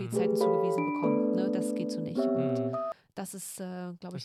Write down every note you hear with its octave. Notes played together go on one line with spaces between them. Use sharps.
A3 G4 G#4 B4
G4 A4 C#5 F5 B5
D4 B5 D7
A3 B3 D4 A4 B4 D5
B3 C4 G4 C#5 E5
E5 D#6